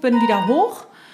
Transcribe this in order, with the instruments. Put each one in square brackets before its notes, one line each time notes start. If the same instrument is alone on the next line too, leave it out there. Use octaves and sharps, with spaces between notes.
[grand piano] B4 [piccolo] A#5
[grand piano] B4
B4